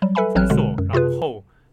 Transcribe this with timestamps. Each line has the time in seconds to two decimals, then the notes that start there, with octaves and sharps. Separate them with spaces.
0.02 F#3 G3
0.15 A4 B4 E5 G#5 B5
0.35 A1 F#3 C4 C#5 F6 F#6
0.50 B2 D3 G#3
0.78 F#2
0.93 C3 F4 G#4 B4